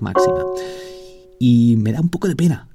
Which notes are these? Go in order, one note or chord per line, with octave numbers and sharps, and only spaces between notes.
F#4 C#5 F#5 C6 C#6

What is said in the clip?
Máxima. Y me da un poco de pena